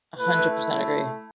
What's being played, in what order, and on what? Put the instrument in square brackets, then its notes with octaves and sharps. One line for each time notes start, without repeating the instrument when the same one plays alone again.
[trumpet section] A3 E4 B4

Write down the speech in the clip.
100% agree